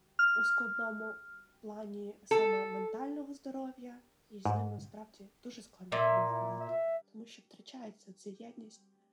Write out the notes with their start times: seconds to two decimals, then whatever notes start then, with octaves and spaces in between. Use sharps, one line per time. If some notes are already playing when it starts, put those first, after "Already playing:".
0.19 F6
2.31 A4
4.45 G#2
5.92 A#2 E5
6.30 E4
6.60 E5